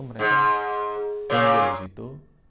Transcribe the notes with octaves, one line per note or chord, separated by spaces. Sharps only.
G#2
A#2 C#3 C#4